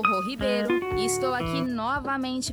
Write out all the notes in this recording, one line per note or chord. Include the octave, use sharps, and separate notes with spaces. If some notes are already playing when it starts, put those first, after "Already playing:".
D#6
G#3
F4
F#4
E3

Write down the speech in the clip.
o Rô Ribeiro e estou aqui novamente